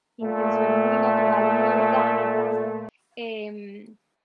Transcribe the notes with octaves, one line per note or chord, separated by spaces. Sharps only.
A#2 A3